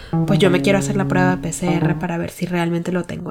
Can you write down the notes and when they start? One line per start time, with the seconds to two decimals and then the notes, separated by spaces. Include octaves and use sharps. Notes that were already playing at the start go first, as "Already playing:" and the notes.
0.13 E3
0.29 D#3
0.44 C#3
1.67 D#3
1.82 D#3